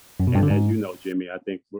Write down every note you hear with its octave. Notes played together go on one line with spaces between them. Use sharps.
F#2
B2
G2
D3
G#2